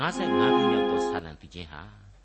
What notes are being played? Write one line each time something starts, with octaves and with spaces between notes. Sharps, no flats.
G#3 C4 F4 G#5